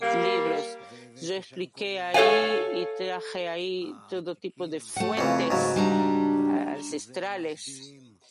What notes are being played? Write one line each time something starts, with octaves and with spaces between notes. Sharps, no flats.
G3 A#3
A4 C#5 D5 F5 G#5
A3 F#5
F2 C#3 E3
G#2 C#3 F#3
G3 D4 A#5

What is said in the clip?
libros. Yo expliqué ahí y traje ahí todo tipo de fuentes ancestrales